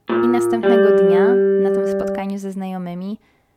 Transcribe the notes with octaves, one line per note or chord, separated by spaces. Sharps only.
A#2
G3